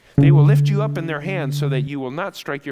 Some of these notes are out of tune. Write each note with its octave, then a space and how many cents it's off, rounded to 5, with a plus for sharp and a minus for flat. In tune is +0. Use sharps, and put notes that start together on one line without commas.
D3 -35